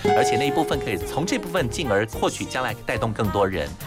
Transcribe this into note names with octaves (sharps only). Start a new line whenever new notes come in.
G#4 F#5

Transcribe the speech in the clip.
而且那一部分可以从这部分进而获取将来带动更多人，